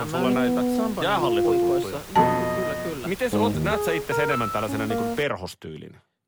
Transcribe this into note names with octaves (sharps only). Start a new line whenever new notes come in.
B3
F4
F2 B2 F#3 D#5 A5
G#2
D#2
G#4
A#4
E6
C#4
A#3